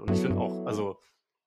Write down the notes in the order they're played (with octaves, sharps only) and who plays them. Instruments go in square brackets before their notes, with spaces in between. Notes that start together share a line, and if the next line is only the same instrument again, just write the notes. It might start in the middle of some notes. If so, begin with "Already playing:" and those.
[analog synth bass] G2 [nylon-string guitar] F#3 B3 E4 A4
[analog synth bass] G2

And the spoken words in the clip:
Und ich finde auch, also